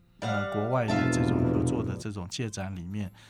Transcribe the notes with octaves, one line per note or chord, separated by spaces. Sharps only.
G3 F5 F#5
F1 E2 B2 F4 E5 A5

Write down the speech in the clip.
呃国外的这种合作的这种借展里面，